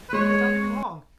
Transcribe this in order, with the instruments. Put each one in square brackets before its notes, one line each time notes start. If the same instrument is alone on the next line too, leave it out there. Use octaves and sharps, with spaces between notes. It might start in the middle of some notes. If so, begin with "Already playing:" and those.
[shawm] B4
[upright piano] G#3 [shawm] C#5